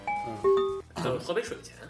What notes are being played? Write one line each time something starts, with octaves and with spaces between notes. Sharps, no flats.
G#5
G4
D#6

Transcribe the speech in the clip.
嗯，就喝杯水钱，